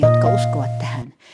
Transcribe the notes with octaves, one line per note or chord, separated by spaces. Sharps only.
A#2 D#5
F5